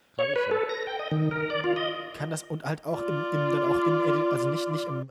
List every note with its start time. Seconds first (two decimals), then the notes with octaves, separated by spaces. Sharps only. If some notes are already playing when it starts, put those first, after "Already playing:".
0.19 C#5
0.36 B4
0.51 A4
0.69 A#6
0.87 G5
0.99 D#5
1.11 D#3
1.31 A#4
1.50 D5
1.64 F4
1.76 D#5
2.95 F4 D5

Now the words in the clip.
Habe ich ja kann das und halt auch im, im dann auch im Edit, also nicht, nicht im,